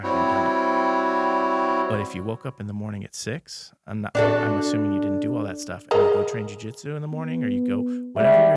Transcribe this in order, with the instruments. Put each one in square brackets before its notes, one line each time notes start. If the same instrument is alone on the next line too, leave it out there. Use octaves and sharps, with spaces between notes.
[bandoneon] G3 C4 E4 F#4 C#5
[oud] D4 F#4 A4
[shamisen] G#4 A#4 D#5
[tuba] B3
[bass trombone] G3 [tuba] G#3 [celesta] E5